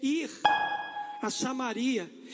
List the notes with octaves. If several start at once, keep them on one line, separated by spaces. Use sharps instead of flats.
G#5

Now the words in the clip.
ir a Samaria